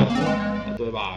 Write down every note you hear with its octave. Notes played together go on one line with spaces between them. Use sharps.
A#3
C4
E3
G#3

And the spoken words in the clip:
嗯，对吧？